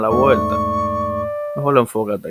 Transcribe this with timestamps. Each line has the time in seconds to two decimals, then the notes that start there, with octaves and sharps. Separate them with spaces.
0.10 E2 G#2 A3 D5 C#6